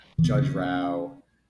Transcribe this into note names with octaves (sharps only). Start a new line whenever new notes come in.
E3
B3
C#3
B3
C#4